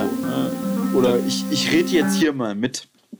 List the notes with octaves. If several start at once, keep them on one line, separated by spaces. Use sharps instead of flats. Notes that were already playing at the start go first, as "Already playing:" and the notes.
Already playing: A#3 C4 C#4
F3
F3
G3
A#3
C4
G3 C#4